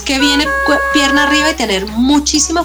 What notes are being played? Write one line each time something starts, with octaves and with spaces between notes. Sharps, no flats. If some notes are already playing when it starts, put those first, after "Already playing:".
B4
C#5